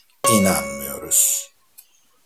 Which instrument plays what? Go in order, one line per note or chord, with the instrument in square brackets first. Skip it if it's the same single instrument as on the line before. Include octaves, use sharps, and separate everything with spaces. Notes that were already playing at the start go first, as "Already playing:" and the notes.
[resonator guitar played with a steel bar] C#5